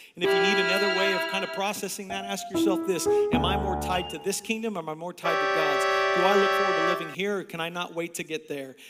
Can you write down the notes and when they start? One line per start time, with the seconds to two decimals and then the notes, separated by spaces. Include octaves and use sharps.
0.24 E4 G4 F6
2.10 F5
2.54 E4
3.06 G#4
3.33 D2
3.95 F7
5.24 G4 C#5 D5 E5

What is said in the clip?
And if you need another way of kind of processing that, ask yourself this Am I more tied to this kingdom or am I more tied to God's? Do I look forward to living here or can I not wait to get there?